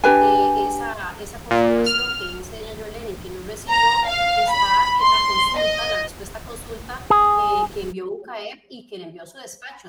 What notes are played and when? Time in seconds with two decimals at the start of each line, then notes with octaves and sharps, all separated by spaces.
0.04 D4 G4 B4 G#5
1.51 A#2
1.86 F6
3.68 A#5
4.06 F5
4.49 B5
5.02 C6
5.58 D#5
7.10 G#4